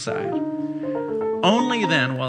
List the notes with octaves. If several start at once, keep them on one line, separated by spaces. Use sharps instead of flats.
A4
G4
F4
D3 D#4
D3
D3 C5
A#4
A3 A4
A4
A3
C5
D3 A#5
A#5
C4 A#5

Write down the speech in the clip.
side. Only then will